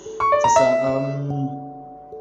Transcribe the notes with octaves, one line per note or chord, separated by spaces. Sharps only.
C#6
D5
A#5
E5